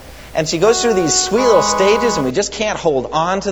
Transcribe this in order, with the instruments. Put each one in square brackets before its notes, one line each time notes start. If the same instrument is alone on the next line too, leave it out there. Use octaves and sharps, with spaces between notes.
[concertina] F#4
G#3 B4 C#6